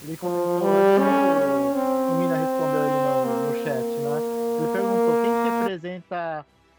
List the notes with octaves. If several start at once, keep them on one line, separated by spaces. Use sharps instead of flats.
F3
G3
C#4
C#4
C4
A#3
A#3